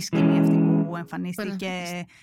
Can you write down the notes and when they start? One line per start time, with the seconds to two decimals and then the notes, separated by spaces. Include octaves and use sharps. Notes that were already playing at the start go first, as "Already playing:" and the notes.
0.13 E3 G#3 C#4